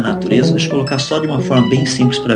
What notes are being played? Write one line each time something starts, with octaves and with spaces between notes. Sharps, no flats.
F#3
C#3
E3
D5
E7
A#4
F#3
B5
C3
G#4